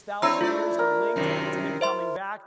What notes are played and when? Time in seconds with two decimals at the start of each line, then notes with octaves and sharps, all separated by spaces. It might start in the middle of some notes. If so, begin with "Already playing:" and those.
0.22 C4 D4 E4 C#5 A#5 E6
0.41 A3 F4 D5
0.79 A#4
1.16 F#2 C3 D#3
1.81 C5 E5 C6